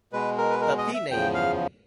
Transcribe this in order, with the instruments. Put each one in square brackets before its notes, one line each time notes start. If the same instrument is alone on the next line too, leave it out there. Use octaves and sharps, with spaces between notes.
[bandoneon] B2 G#3 B4
A#4
B4
A#4
D#5
E5
E2 C#3 F3 G5
F5